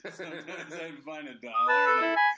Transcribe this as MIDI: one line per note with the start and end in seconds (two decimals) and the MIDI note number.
1.54 1.68 87
1.68 1.95 71
1.68 1.84 81
1.86 2.12 69
2.02 2.12 64
2.16 2.30 80
2.16 2.29 83